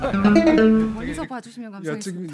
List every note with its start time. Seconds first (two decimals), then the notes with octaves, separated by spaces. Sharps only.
0.13 G3
0.24 G#3
0.35 E4
0.47 D#4
0.58 A3